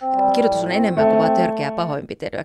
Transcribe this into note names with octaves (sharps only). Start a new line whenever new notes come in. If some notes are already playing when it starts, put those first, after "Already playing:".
Already playing: C4
G3
A2
C4
A3 C4